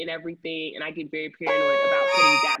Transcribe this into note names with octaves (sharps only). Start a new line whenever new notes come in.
C#5
A#5 D#6 D7